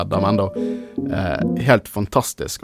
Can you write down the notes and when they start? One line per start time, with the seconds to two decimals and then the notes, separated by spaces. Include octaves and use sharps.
0.13 F3 D5
0.56 G#3 B3
0.98 C#3
1.40 F3 B3